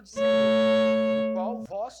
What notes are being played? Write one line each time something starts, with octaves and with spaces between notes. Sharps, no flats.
A3 C#5